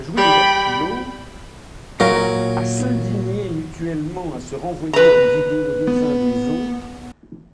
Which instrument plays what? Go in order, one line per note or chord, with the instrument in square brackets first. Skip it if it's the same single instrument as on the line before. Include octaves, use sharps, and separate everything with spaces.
[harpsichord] G3 [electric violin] G5 B5
[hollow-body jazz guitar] A#2 A#4 F5 [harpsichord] F#3
[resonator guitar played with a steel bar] B4 A#5
[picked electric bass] B3